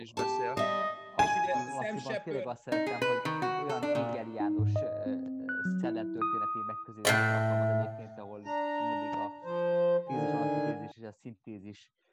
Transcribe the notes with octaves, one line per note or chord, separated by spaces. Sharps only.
G4 A5
G3 D#5 E5
G#5
D#4
G#4
B4
D#3
F#4
A4
D4
A#2
D#4
G#2
D#5
C4
F#6
F#3
E4
D#6
A2 C#3 A5
D4 A#5
F3 C5
D3 D#3 G#5